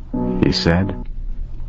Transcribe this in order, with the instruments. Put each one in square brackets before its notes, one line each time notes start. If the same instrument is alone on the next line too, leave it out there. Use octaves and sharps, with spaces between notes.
[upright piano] B2 F#3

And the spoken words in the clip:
he said.